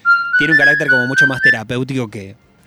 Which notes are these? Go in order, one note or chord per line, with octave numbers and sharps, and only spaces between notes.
F6
F#6
A6
G#6
F#6
G6
A6